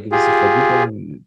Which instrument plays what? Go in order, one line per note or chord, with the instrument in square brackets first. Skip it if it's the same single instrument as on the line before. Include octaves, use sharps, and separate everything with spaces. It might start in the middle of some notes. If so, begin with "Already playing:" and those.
[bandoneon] F4 G4 G#4